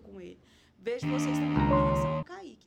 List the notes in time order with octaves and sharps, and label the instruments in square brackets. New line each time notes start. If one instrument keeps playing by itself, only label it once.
[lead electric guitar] D#2 [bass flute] D4
[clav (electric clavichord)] C#2 A#5
[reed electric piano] C#5 C6